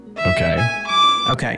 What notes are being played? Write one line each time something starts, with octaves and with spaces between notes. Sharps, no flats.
E5
G#5
D6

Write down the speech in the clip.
Okay. Okay,